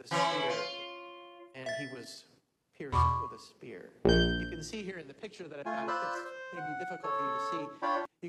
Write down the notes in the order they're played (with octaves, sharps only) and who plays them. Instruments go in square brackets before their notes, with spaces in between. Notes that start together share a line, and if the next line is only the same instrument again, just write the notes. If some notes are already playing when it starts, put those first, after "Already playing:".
[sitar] E3 E4 C#5
F4
[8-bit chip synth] E5 A6
[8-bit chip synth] E2 B2 [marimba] B5 C#6 D6
[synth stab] A#1 G6
[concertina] A3 F4 G#5
F4 C5 D5 B5 E6 F#6
C5
F#5
A4 C#5
D4 F4 C#5 D5 G5 B5